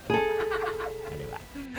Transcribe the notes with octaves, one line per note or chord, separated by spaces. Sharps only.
G#4 A4